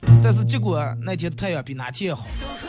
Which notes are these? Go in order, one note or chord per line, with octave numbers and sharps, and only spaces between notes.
A#2 B3